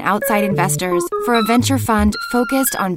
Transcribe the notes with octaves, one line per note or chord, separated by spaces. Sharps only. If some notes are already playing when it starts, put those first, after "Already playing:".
C#5
D3
F4
G#4
E6
G#2
D2
F6
G#6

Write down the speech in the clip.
outside investors for a venture fund focused on